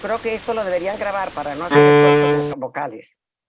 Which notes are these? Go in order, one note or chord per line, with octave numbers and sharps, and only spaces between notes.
D3